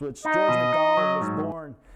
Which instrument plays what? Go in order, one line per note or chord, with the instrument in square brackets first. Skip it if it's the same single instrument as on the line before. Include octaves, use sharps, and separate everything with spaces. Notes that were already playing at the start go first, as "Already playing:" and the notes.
[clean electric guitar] D#4 [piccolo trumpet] D#5
[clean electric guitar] B2
D#4
F#3
G#2